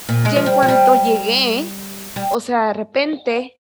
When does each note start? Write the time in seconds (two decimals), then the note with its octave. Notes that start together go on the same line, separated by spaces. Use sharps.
0.09 A#2
0.25 G#3
0.36 F3
0.46 G3
0.62 F3
0.68 G3
2.16 G3